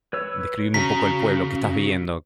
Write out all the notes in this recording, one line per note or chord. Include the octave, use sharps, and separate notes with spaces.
B4 C#5 E6
C#3 F#4 A#5 B6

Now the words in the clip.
Describime un poco el pueblo, ¿qué estás viendo?